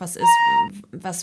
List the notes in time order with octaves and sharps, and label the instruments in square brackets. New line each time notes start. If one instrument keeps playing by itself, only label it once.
[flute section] A#5